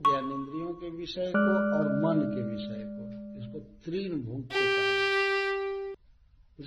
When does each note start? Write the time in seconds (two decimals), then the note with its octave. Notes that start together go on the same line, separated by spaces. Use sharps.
0.05 C#6
1.34 G#3 D5 D6 F6 F#6
4.51 G4